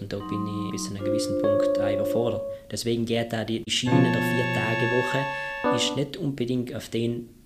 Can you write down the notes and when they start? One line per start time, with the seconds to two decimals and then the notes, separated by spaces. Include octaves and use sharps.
0.20 F#3 D#4 C6
0.99 D4 F4 C5
1.44 C#5
3.87 B2 F3 C#5 A5
5.64 B3 D4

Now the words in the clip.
und da bin ich bis zu einem gewissen Punkt auch überfordert. Deswegen geht auch die Schiene der Vier-Tage-Woche ist nicht unbedingt auf dem